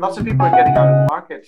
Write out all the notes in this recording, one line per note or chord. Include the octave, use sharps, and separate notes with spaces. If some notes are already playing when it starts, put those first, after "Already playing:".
A#2
C3
G#5
F#5
C3
C#3 D#5